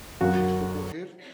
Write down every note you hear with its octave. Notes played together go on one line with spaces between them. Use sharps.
F#2 F#4